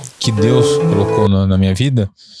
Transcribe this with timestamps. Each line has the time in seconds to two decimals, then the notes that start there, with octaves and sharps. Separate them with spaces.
0.24 C4
0.37 D3
0.50 C#3
0.63 C4
0.80 E3
0.91 A2
1.08 B4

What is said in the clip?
que Deus colocou na, na minha vida,